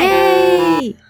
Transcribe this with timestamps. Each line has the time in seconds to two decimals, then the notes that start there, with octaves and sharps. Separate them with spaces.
0.11 F3
0.57 E3